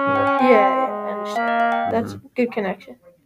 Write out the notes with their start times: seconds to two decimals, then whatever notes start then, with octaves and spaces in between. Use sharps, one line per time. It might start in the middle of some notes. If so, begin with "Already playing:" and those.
Already playing: C#4
0.15 G5
0.27 G#5
0.39 C4 G5
0.87 G#3
1.36 A#3 F5
1.48 D#5
1.60 F5
1.72 G5